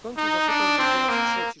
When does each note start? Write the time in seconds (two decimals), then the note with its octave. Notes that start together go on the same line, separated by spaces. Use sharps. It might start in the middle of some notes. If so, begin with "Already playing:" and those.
0.17 D#4
0.48 D4
0.79 C4
1.09 A#3